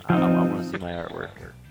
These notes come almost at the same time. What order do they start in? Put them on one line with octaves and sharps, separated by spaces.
F3 D#4 C4